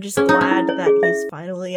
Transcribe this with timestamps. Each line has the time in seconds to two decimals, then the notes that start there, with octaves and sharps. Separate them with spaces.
0.17 C#4 G#4
0.29 D#4
0.34 E5
0.41 C#4
0.51 E4
0.69 C#5
0.86 G#4
1.03 E5